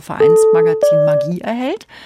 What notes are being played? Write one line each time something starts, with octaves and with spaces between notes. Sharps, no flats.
A4
D5